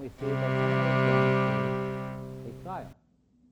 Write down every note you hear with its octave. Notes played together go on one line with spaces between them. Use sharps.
C3 G3